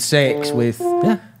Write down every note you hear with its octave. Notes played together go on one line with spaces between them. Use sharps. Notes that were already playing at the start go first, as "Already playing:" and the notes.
D3
F4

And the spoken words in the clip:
sex, with Yeah.